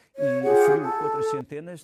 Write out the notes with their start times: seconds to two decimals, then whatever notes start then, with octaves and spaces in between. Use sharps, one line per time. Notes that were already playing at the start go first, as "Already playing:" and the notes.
0.15 C#5
0.43 F4 G4 G#4 F#5
0.82 A4